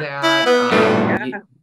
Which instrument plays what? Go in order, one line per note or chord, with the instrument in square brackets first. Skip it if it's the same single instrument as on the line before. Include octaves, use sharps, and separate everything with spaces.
[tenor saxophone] E4
B3
[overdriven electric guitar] G2 A#2 [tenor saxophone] A3